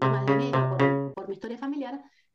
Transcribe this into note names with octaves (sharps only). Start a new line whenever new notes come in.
C3
C#3
C3
C#3